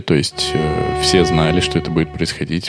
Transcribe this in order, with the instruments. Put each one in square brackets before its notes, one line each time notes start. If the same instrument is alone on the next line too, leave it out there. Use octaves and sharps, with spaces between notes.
[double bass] D2 [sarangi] F#4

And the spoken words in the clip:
то есть э, все знали, что это будет происходить.